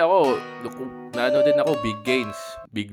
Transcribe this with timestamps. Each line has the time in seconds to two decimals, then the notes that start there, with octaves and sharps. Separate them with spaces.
0.24 D#3 B3 F#4 A#4
1.14 D4
1.67 C#5
2.06 C5 C#5 E5